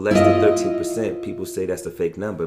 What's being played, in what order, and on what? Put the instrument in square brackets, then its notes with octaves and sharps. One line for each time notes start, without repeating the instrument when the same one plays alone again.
[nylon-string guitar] E4 F4 D#5